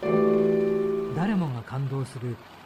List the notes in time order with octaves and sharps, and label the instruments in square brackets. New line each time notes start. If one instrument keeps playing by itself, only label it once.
[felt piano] E3 A3 D5 [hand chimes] F#4 G4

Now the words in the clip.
誰もが感動する